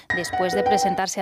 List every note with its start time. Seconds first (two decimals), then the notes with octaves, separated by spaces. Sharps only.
0.10 A#6
0.33 F#5
0.53 B4
0.66 G5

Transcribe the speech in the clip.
después de presentarse